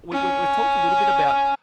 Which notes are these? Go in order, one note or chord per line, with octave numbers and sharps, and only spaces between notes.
C#4